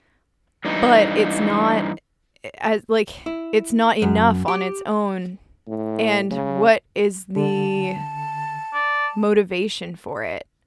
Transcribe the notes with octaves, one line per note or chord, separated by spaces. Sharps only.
G2 E3 D#4
E4
F#2
G4
A2
C#3
D3 A5
D5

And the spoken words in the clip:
But it's not as like it's not enough on its own. And Mhm. what is the motivation for it